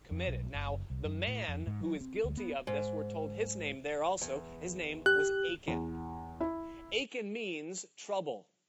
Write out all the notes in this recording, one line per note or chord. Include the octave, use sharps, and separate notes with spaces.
F2
B1
F#1
C2
F#2
A2
F2
G#2
F#3
C4
D2
B3
G#2
E2
G4 F#6
E2
E4